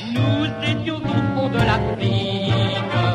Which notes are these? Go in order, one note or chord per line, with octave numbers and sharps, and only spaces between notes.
C3 D#3 A3 D#5
B2 G3 C#4
C#2 G#2 B2 F3 F#3 G#3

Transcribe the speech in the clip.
Nous étions au fond de l'Afrique,